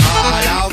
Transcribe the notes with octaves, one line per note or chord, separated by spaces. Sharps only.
A4
B3
A3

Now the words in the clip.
all have